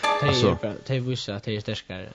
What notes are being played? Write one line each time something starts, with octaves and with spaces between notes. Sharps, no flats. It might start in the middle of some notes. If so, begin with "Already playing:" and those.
G#4 D5 A5